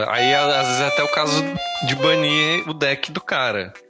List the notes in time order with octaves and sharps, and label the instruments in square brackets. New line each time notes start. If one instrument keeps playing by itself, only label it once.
[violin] F#5
F#5
D5
C#4
F5
C5
D6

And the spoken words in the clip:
Aí às vezes é até o caso de banir o deck do cara.